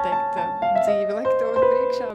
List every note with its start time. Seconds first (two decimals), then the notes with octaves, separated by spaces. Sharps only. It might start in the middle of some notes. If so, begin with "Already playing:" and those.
Already playing: C#4 A5
0.12 A5
0.38 A5
0.62 F5
0.75 E5
0.87 D#5
1.25 C5
1.56 C5
1.62 B4